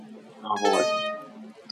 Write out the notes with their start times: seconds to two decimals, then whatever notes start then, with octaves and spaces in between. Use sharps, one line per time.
0.56 G#5
0.64 A4
0.73 D#5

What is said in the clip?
А, Вот.